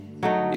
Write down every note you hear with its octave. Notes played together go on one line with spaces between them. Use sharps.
F#3 A3 D#4